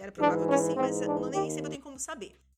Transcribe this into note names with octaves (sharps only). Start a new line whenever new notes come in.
G#2 E3 D4
C#4
G#2 E3 C4
D4
D#2 D#3 G4